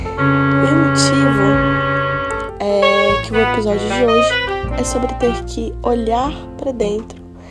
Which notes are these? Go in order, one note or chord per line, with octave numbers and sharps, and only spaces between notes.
G2 C#3 C#4
C#5
B3
B2
G3
D#5
B4
G4
C4
G4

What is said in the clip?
E o motivo é que o episódio de hoje é sobre ter que olhar para dentro